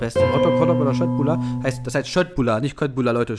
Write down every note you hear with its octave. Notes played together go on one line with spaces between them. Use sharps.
B2 C5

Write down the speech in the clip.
Beste. Hotdog, Hotdog oder Schöttbullar heißt, das heißt Schöttbullar, nicht Köttbullar, Leute.